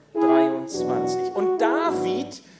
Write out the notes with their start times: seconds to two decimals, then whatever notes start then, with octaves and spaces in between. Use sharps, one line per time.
0.15 E4 G#4
0.72 E2 B2 F#3 B3 D4 F#4
1.30 F#4
1.58 E4 G#4
1.87 G#2 F#3 B3 D4 F#4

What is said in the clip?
23. Und David,